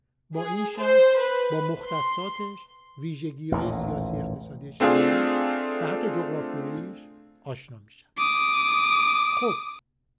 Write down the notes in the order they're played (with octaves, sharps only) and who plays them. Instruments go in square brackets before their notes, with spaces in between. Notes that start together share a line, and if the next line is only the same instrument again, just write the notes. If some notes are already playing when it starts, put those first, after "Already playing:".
[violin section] G#4
C5
B4
C6
[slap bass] A1 D#2 A#2
[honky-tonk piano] A3 C4 D4 F4 G#4
[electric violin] D6 D#6